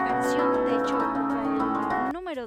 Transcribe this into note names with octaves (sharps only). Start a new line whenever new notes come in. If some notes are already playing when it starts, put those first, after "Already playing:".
Already playing: C#3 F#3 A3 F#4 G#4
B2
B2
D#4 E4
A3
C#3
C#4
E4
A3 D#4
C#3
C#4
D#3
A2 E4
G#3
C#3 F#4